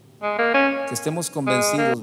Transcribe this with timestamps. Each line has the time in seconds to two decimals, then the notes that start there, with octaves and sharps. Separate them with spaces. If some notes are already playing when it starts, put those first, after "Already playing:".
0.23 G#3
0.38 A#3
0.54 C#4
1.47 G#3
1.78 A#3